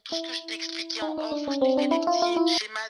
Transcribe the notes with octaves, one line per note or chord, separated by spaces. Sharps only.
E4
D#4
D#4
D4
C#4
C4
D4
E4
F4
F4
E4